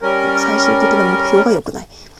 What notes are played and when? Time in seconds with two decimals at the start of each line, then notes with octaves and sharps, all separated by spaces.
0.02 G3 C#4 A#4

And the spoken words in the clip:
あの最終的な目標が良くない。